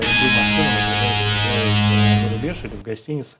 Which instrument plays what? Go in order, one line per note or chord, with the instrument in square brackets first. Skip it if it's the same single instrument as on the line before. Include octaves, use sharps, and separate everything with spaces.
[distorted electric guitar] G#2 G#5